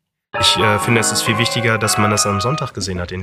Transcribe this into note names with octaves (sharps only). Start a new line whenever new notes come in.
G#4 D5 G#5 A#5 E6
F#3 G5 A#5 C#6 E6
D#3 G#3 C4 G#4 F#5
C5 C#5 F#5 G5
F#4 G#4 E5 F#5
D#5 D#6